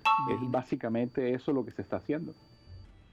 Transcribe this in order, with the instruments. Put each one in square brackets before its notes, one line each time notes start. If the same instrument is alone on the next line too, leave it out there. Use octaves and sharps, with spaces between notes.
[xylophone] A5 C#6 E6